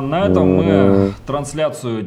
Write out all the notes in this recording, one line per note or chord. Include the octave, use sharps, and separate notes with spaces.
F#2
G2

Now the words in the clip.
на этом мы трансляцию